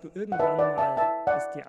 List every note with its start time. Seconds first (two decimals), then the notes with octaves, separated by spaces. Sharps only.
0.32 F#5
0.40 E4 B4 E5 A5
0.59 D5 F#5
0.78 E5 A5
0.97 E4 B4 E5 A5
1.27 D5 F#5